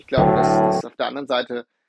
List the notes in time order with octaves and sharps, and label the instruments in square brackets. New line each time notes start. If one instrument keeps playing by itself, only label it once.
[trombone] A2 [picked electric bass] D3 F#3 [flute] G5